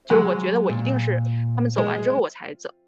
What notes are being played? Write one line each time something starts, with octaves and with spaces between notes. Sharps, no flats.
F#3 G#3 F#5
A#2
G#3